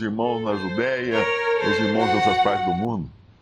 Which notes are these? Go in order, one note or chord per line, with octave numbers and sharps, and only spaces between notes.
A4
C5
A#4 C#5
A4 C5
F#4 F#5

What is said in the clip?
irmãos na Judéia, os irmãos de outras partes do mundo?